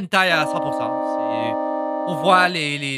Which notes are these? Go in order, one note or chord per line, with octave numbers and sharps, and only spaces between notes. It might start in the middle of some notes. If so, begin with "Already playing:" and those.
C4 D#4 D5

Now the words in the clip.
hentai à 100%. C'est on voit les, les,